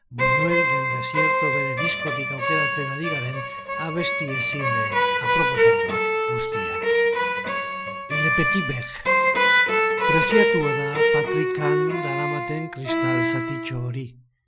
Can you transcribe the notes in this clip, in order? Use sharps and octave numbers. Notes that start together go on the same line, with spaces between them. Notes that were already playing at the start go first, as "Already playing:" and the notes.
C5
C5
C5
D5
D5
C#5
D5
C#5
C#5
C#5
D5
C#5
B4
B4
A#4
A4
A4
A#4
B4
C#5
D5
C5
B4
A4
B4
A#4
A4
A#4
F#4
F#4
F4
E4